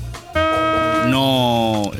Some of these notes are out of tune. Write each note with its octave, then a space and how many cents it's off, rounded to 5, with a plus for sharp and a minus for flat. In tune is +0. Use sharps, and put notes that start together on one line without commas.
D#4 +40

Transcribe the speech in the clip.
No.